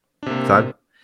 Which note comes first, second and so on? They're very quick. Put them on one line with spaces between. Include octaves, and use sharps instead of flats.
D4 C3 A#3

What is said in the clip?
sabe?